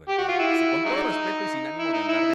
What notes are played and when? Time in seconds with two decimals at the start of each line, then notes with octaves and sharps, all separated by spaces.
0.08 G4
0.18 F#4
0.28 F4
0.40 E4
0.85 F#3 G#3 D#4
1.78 E4
1.93 D#4
2.09 E4